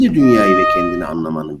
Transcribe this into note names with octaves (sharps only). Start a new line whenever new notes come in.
D#5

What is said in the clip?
de dünyayı ve kendini anlamanın